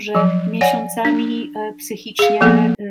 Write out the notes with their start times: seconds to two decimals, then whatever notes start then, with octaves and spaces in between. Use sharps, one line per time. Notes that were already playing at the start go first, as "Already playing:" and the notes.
0.15 F3 F#3
0.61 C#5 D5 F#5 G#5
1.05 D4
2.19 G#4 F5
2.41 F3 A#3 B3 A4